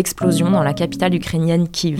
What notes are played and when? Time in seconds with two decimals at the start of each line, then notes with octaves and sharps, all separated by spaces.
0.21 B2 G3 A#3 C#4 E5
0.53 D#5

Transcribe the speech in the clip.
explosions dans la capitale ukrainienne Kiev.